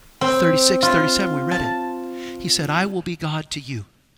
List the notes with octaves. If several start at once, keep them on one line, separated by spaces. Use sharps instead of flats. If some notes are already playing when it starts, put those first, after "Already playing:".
C4
F4
A5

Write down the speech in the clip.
36, 37, we read it. He said, I will be God to you,